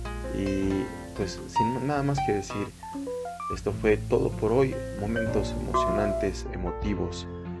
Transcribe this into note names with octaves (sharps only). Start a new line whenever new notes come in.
G#3
C5
G3
C5
A#5
G5
B2
A5
C#4
B4
F5
D6
C#5
F#4 E5 D6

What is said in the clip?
Y pues sin nada más que decir, esto fue todo por hoy, momentos emocionantes, emotivos